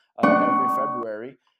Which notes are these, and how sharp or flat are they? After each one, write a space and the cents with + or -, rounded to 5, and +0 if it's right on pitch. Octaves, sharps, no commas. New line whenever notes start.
D4 +15 F#5 +45 C#6 +5